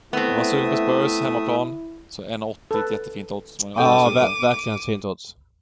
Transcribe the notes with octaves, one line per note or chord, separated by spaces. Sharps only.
A3 B3 C4 E4 E5 D#6
A4 B4
D4 A4 G5 D6 D#7